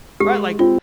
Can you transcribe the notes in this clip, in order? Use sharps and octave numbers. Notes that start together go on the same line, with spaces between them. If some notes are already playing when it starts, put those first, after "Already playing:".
G#3 G4
C4 F4